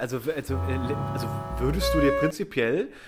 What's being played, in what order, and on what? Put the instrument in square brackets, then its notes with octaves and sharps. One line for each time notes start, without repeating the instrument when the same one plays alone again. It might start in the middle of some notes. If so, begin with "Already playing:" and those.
[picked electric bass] F2 [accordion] E3 F#3
[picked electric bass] G#2 C#3 A#3
A#1
[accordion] C#5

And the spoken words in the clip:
Also, also, äh, also würdest du dir prinzipiell